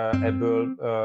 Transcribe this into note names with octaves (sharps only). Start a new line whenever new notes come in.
G2 C4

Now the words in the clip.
ebből